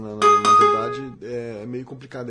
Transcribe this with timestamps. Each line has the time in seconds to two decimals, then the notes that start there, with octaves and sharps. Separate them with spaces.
0.22 G#4 D#6
0.45 D#6
0.61 G#4